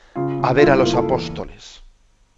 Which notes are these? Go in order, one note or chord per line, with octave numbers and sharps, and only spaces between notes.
C#3 F4
C#3
F4
G2 E4
F4
A#3
A4
E2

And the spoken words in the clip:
a ver a los apóstoles.